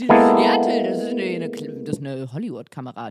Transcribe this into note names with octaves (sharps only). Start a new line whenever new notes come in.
G#3 A#3 B3 E4 A4